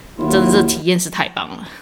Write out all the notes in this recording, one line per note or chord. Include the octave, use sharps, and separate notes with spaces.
D#2 F#3 E4 F4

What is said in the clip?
真的这体验是太棒了。